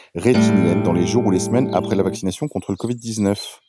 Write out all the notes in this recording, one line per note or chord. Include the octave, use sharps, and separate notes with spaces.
A2 G3